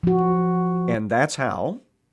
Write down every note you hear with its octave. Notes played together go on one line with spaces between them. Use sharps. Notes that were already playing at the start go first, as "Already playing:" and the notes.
F3 F#4